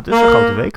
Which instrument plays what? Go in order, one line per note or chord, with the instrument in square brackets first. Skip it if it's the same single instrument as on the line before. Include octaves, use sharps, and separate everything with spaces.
[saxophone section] A#3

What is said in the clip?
dus een grote week